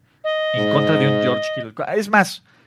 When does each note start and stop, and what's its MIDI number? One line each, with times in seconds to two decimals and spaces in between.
0.24 1.61 75
0.58 1.36 44